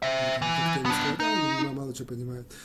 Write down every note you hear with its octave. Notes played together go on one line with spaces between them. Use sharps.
C5 E5
E3
B3 D4
D#4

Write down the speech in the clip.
Или там как-то его сказать, а, мало что понимает.